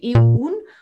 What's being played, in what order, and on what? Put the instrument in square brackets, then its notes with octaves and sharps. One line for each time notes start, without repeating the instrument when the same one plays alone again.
[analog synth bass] A#2